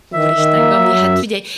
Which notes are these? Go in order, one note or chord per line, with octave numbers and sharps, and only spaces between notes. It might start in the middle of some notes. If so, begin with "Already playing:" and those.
D#3 E5
D#3
A#3
F#3
F#2